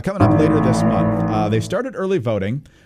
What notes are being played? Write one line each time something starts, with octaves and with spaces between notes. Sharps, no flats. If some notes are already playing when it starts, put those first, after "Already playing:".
G#1 A2 E3